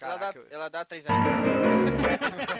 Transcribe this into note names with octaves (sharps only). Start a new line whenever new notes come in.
G#2 F3 A#3 A#4 A5 B5
A#3 C4 D#4 A4 A#4 D5
G#3 C4 D#4 G#4 C5 D#5
A3 A#3 C#4 F#4 A#4 B4
C#2
A4 B4 C5 D5 F5